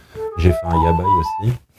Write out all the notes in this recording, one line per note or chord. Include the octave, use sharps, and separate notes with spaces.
A4
G#4
E5
G#5
B5
A5
B5
A5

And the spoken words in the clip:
J'ai fait un Yabai aussi.